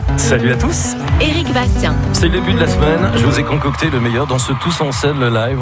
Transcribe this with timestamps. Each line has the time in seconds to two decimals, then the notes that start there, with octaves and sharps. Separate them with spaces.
0.08 C#3
0.24 A#3
0.39 A#3
0.54 D2
0.69 B3
0.84 B3
1.00 C#3
1.15 E3
1.30 C#3
1.45 B3
1.60 G3
1.76 B3
1.91 C#3
2.06 G3
2.22 F#2
2.37 B3
2.52 A#3
2.67 F#3
2.82 D4
2.98 A#2
3.13 A#3
3.28 D4